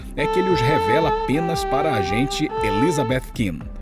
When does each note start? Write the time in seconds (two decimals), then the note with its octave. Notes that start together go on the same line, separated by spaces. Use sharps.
0.21 A4
1.36 G4
2.52 A4